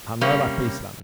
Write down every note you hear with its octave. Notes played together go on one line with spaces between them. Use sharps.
C3 G3 A#3 C#4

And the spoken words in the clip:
Han har varit på Island.